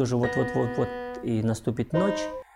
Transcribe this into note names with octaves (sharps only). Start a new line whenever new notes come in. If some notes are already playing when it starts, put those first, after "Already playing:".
B3 A#6
D#4 C5 B5